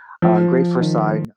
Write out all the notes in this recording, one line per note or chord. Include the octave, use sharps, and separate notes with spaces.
F3
D#3